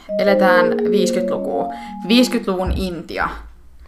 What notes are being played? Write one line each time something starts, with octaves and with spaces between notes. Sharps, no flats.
G3 D#5
D#4 C5
A#3 C5
A#4
A#3 G#4
A#3 G#4
F4 C5
G3 C#5
D#5
C#4
C#5
A#3 F5
A#3 G#5
G3
F4
G3